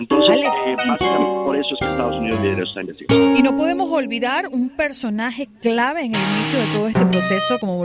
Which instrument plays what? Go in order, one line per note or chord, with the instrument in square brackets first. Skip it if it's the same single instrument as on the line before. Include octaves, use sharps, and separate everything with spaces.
[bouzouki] G3 D4 A5 [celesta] D#4 G4 C#6
[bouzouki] B3 B4 E5 [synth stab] D#5 [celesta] F#5 G5 A#5
[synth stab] D#5 F#5 [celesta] E7 G7
[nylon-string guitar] G3 C#4 F#4 [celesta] D5 G#5 F#7 [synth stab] C6 C#6
[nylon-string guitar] D#2 C4 G4 [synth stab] F5
[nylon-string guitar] G2 E4 C#5
[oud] C#4 A#4
[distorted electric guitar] D#3 C#4
[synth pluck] C3 F#3 G3
[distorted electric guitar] D#5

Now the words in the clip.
Entonces, básicamente por eso es que Estados Unidos lidera esta investigación. Y no podemos olvidar un personaje clave en el inicio de todo este proceso, como